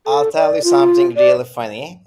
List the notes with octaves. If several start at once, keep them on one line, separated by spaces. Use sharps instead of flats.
A4
D5
F4
D5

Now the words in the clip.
I'll tell you something really funny.